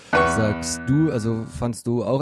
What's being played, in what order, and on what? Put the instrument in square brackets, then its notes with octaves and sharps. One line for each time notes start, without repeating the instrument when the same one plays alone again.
[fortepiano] E2 B4 C#6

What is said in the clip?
sagst du? Also fandst du auch?